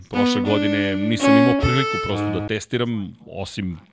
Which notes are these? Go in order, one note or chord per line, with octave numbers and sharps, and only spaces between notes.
B3
D4
C#4
A4
G#2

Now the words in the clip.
Prošle godine nisam imao priliku prosto da testiram, osim